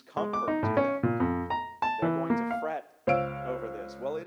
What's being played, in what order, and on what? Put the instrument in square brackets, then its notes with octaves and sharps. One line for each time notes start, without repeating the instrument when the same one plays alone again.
[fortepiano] G#3
D6
D#4
A2
C#4
A#2
F2
A#5
A5
E3
A#3
F5
[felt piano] C#2 C5 C#5 F5 E6 D7